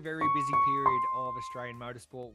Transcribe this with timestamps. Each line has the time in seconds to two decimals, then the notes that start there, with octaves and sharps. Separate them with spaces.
0.21 C#6
0.53 C#6
0.86 C6